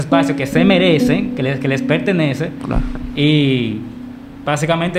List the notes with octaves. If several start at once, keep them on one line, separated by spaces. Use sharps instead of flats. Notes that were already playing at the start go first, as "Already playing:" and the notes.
C#4
B3
B3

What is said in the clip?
espacio que se merecen, que les, que les pertenece, Claro. y básicamente